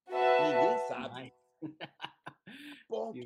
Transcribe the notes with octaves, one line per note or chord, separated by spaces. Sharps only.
F#4 B4 E5 A5